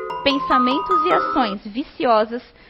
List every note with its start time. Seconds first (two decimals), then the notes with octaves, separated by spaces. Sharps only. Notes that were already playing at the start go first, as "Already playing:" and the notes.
Already playing: F#4 A4 C5
0.10 B5
0.30 C6
0.51 D#6
0.71 B5
0.91 D#6
1.11 D#4 G4 C5 E6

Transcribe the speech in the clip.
pensamentos e ações viciosas,